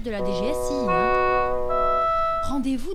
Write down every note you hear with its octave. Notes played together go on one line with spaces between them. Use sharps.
B2
F#4
E5